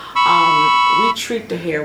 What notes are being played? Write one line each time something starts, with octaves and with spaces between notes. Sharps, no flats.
B5 C#6 E6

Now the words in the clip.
Um, we treat the hair.